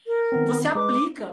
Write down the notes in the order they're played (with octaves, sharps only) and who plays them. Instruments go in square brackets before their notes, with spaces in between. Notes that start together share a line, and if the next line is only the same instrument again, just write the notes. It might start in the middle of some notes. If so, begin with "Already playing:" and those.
[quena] A#4
[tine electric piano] D#3 B3 C4
[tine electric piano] G#3 B4 [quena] D6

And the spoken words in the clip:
Você aplica